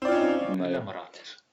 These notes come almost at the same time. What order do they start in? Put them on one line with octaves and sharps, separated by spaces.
C4 D5 F4 C#4 D#4